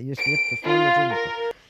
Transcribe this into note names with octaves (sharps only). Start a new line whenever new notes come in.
D7
F4
A#4